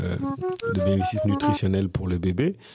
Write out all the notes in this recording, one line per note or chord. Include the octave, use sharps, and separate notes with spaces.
C#4
F#4
A#4
D5
F#5
D#5
C#4
D4